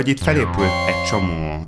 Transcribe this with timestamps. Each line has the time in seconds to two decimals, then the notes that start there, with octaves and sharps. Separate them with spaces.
0.21 F2
0.58 C#5 C6